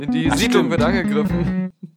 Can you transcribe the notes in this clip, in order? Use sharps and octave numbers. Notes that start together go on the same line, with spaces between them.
B3
B1 B2 C#4
B3
B1 B2 A#3
A#3
G#3
F#3
B1 B2 F3
F#3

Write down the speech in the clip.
Die Ach, Siedlung stimmt. wird angegriffen.